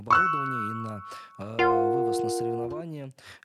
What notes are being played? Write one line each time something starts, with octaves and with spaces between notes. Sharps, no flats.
C#6 E6 F#6
F4 A#4 F#5